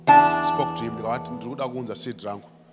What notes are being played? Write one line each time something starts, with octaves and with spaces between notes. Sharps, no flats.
E2 D4 A5